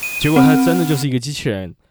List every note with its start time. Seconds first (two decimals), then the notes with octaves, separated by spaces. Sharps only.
0.03 D#7
0.36 C4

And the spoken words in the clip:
结果他真的就是一个机器人，